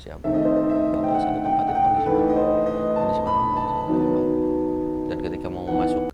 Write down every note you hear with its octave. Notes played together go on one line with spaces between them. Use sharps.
D#3 A3 C4 E5
D#5
C5
D#5
E5
G5
F#5
G5
F#5
G5
A4
E3 A3 D#4 B4
D#5
C5
D#5
A5
B5
A5
D#3 F#3 B3 D#4
E3 B3 D#4 F#5